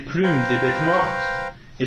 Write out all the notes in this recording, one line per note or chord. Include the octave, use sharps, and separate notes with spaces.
B4 C5 F5 G5 A#5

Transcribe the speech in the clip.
plumes des bêtes mortes, et